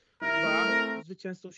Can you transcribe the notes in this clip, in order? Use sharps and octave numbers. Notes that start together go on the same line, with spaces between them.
E4 A#4
A3
C4